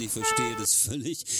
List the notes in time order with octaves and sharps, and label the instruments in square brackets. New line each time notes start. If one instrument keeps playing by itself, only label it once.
[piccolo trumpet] A4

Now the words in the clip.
Ich verstehe das völlig.